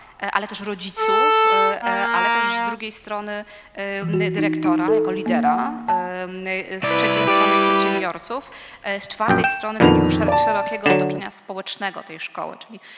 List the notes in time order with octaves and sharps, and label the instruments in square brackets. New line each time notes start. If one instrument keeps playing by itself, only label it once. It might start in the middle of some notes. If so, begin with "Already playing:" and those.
[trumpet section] A4
A#3
[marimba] E3
F#4
D#4
D#4
A4
A#3
F#5
A5
[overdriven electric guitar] C2 D5 [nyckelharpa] E4 B4
[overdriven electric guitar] G4 D5 [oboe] D6
[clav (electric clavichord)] A#1 F#2 G5
[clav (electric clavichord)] G5 [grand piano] E7
[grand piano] F2 D#3 F7 [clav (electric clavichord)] A#2 D3 B3
[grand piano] D5 A5
[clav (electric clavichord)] D3 F#3 [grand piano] E7